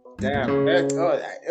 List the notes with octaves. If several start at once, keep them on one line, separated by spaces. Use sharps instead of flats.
G#2
A#2
C#3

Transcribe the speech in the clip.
Damn. Eh, Oh,